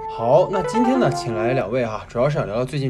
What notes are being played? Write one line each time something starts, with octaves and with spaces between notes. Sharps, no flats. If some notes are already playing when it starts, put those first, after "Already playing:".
Already playing: A4
A4
B4
A4
G4
F4